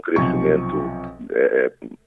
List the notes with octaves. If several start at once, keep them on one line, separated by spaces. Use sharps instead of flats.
B1 C3 F3 C#6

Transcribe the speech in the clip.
crescimento é,